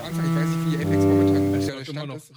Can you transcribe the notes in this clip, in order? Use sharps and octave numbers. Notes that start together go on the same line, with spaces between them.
E3
G2